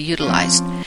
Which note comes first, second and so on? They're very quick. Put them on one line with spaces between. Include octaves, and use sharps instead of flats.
F4 C#4 F3 C4